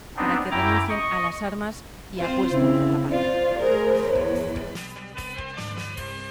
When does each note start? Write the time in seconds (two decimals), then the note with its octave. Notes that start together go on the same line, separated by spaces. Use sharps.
0.17 B3 C4 D4 D#4
0.51 F#2 E4 G5 A#5 D6
0.89 D#5 C#6
2.18 C4 F4 C5 F5
2.51 C#3 C4 E4
3.10 F4 C5 D5
3.60 A3 G#4 A#4
4.04 E2 C#5